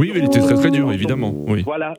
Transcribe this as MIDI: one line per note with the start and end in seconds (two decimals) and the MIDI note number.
0.19 0.91 61
0.97 1.50 38